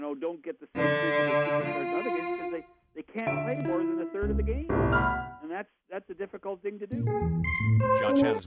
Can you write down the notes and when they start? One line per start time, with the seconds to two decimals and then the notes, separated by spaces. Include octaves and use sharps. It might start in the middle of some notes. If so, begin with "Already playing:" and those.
0.75 D3
1.62 F4
3.27 D3 E5 D7
3.65 E4
4.22 C#2
4.69 G1 C2 A2
4.92 F#5 B5 F6
6.92 A#2
7.07 G#4
7.21 E2
7.44 C6
7.60 A2
7.80 C5
8.08 C#4
8.22 A4